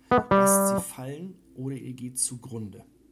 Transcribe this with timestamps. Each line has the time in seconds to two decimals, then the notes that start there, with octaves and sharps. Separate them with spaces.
0.11 B3
0.31 G3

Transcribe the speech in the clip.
Lasst sie fallen oder ihr geht zugrunde.